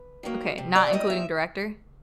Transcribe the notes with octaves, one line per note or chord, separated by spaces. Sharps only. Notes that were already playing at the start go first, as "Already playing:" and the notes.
Already playing: B4
D#3 F#3 A#3
C3
D5
E3 G3 A#3 D#5
E5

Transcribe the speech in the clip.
Okay, not including director.